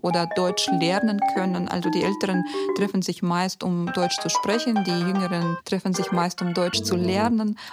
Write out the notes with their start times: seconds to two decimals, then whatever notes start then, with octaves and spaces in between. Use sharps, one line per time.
0.11 G#5
0.31 D#5
0.49 G#4
0.68 C#4
0.96 D5
1.22 G5
1.36 E4
1.84 D#4
2.03 F4
2.34 D4
2.54 G4
2.69 F#4
3.87 C4
4.02 G5
4.18 G#3
4.35 B5
4.52 D#4
4.76 G5
4.89 G3
5.01 F3
5.15 G4
5.41 C5
5.94 G4 A#4 B4 D5 G5 C6
6.38 F5 A5 C#6 F#6
6.73 G2 A3 A#3 E4